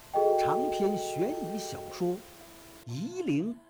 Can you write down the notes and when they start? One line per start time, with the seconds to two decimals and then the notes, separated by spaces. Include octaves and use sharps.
0.14 F#4 G#4 A4 D#5 G5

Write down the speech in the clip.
长篇悬疑小说《夷陵